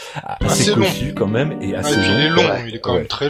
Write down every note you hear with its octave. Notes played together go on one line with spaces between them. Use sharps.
D#3 G3 C#4 B4 C6
F#3 A#3 D4
E4 A#4 C#5 G5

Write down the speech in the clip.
assez, assez quand même et assez long il est long il est quand même très